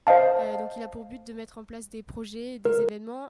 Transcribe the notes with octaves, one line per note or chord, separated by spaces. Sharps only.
C5 D#5 F5 A5
A#4